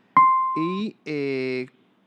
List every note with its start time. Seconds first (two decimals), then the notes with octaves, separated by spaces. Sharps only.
0.17 C6